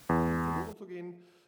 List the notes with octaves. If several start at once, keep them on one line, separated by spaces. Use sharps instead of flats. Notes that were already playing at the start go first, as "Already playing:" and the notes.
E2